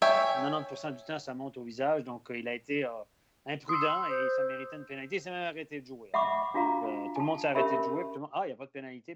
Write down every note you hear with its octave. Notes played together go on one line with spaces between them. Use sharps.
C#5 E5 G5 G#5
C6 D#6 E6
C5
E5 F#5 B5 C#6 D6
D4 F4 F#4 F5 A#5
G#5 A5
C#4 G4 A#4 E5 B5